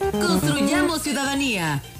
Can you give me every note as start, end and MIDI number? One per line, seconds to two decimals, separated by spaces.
0.01 0.10 67
0.13 0.26 56
0.28 0.39 54
0.42 0.53 50
0.56 0.70 61
0.70 0.87 62